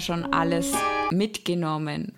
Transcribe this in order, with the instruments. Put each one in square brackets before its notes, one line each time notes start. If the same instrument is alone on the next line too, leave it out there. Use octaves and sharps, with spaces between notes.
[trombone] C#4
[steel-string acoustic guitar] D#4 G4 G#4 [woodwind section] D5 B5 D6 [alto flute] G#5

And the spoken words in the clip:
schon alles mitgenommen